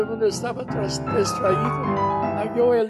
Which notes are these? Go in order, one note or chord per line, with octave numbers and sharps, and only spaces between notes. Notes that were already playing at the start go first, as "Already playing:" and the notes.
Already playing: E2 C3 E3 G3 F6
C2 A#2 F3
D2 C3 E3 G3
A1 G#2 F3 E6
D#6
D2 D3 G3 D#6
C#6
G#1 G2 E3 G3 C6
B5
G#5
G#1 G#2 E3 G3 E5
E3